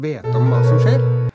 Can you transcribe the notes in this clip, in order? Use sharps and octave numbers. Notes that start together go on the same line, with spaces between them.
B2 A4
A4
A#4
B4
C#5